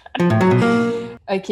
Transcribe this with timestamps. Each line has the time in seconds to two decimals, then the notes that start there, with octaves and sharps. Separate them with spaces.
0.20 F3
0.30 A2
0.41 F#3
0.51 B2
0.62 A#3